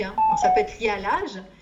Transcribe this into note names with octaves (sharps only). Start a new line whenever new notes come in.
A5
G#5
F#5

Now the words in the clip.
Hein. Alors, ça peut être lié à l'âge,